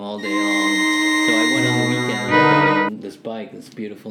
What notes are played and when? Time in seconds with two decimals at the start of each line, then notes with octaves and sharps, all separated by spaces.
0.25 D#4 C6 A#6 C7
1.54 B2
2.30 D3 D#4 A#4 B4 D#6